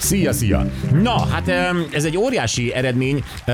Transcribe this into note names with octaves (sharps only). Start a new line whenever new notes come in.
D2
C3 G3 D4
D2
C3 G3 D4
C2
C3 D#3 G3
C2
C3 D#3 G3
F2
F3 C4